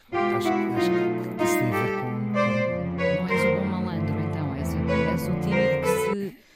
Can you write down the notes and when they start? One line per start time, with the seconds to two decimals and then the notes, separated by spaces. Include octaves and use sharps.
0.12 B2 G#3 F4 G4
0.44 E4 F#4
0.75 B2 F#3 A3 D#4 F4
1.39 A#2 G3 D#4 F4
1.71 G4 A4
2.03 B2 G#3
2.34 C5 D5
2.67 F2 C#3 F3
2.98 B4 C#5
3.29 F#2 D#3 F#3 A3 A#4 C5
3.93 G2 D3 F3 A3
4.57 E2 C3 E3 A3
4.88 B4 C#5
5.19 F2 D3 F3
5.52 A#4 C5
5.83 F#3 A4 B4